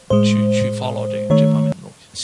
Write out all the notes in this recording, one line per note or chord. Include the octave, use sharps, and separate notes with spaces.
A2 G#3 C5
D#3 A3 C#5